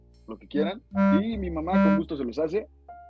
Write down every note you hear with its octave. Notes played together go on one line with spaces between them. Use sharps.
G3
G3
G3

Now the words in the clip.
lo que quieran. Y mi mamá con gusto se los hace.